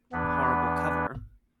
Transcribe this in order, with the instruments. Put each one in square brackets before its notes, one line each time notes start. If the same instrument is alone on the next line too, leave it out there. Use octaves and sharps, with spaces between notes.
[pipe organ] E2 E3 B3 D4 B4